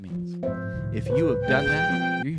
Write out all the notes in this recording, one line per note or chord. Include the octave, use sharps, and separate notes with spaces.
F3
G#2 C4 C5 E5
C#2 A2 D#3
B4 C5
B2 G#3 F5 G5
F3 C4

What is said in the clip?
means. If you have done that, you